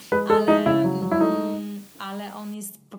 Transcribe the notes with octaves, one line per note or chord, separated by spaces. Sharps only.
G#3 B4
G#3 A4
G#3 D#4
C#3 E4
F#3
F#3
E4
A3 D#4